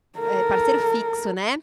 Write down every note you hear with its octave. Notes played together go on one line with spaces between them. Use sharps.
A4 A#4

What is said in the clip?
é, parceiro fixo, né?